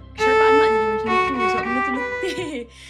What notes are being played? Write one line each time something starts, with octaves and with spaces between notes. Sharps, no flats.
A4
F#4
F#4
G4
B4